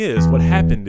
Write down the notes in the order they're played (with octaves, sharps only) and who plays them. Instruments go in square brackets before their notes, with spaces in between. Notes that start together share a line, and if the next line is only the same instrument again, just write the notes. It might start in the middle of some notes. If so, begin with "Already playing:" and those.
[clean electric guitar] E2